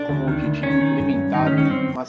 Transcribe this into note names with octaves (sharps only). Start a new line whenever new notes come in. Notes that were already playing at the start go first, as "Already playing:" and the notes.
Already playing: D4
D2
D#3
D2
D#3 C#4
D#3
G2
G2
D#3 D#4
C#4
D#3
C#4
G2 C4